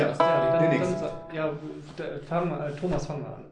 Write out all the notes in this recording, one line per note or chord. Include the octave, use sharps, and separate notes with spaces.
E3 E4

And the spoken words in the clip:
Ja. Lass Ja, mal dann, dann, ja, fang mal, äh, Thomas, fang mal an.